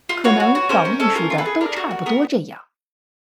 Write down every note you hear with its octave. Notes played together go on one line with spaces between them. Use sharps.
F4
F#4 B4 C#5
F#4
F#4
C#4 A#4 C5
C#4 A#4
C#4 A4
F4 A#4
F4
A4 B4
G#4
D4 A#4
F#4
F#4
B3 A#4